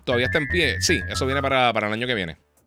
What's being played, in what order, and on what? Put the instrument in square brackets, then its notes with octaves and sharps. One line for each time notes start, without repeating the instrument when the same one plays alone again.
[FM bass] G2 [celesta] G#6
[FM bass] F#2 [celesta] A6
[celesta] C7
B6
[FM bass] E2 [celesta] A#6
[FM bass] F2 [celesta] A6
[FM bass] F#2
[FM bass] F2 [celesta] G#6
[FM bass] F2
[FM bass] F2 [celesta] E6
[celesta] D#6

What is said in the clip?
¿Todavía está en pie? Sí, eso viene para, para el año que viene.